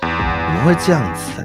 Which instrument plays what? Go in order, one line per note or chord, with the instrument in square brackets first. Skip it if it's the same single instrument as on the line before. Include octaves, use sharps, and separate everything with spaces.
[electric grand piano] E2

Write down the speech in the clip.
怎么会这样子啊？